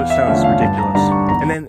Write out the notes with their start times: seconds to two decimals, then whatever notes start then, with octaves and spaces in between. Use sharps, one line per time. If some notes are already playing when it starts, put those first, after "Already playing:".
Already playing: E2 F5
0.10 E5
0.22 F5
0.27 D3 F3 A3 C#4 E5
0.44 F5
0.61 G2 A5
0.78 A#5
0.94 D3 G3 D4 A#5
1.12 C#6
1.29 E2 A#5